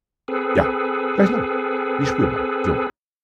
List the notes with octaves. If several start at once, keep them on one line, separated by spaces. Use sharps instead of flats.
C4 G#4 A4 B4